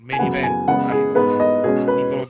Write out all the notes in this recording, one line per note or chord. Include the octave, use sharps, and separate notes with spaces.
G#5
F#2 C#3 B3 F#5
G#5
C#3 G#3 B3 F#5
G#4
G#2 G#3 B3 B4
D#5
B2 G#3 C#4 G#4
B4